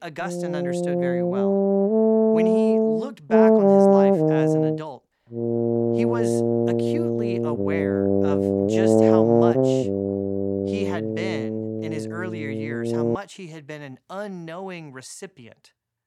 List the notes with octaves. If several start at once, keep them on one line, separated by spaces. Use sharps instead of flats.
F3
G3
A3
A3
G3
D#3
A#2
G2
A2
A#2
C3
G2
A2
A#2